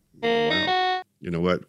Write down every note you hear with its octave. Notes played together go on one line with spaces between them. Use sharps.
A#3
D#4
F#4